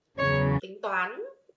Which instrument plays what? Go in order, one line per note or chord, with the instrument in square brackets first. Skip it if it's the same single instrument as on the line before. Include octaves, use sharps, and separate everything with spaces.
[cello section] E2 C#3 F#3 C#5